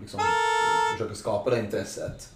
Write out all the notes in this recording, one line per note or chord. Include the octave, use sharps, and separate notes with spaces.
A4 A#4